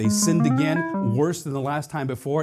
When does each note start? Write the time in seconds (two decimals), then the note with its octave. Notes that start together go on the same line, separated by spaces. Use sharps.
0.05 G#3
0.22 G#3
0.40 A#3
0.50 C4
0.58 C#4
0.76 E4
0.94 G3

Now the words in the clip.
they sinned again, worse than the last time before.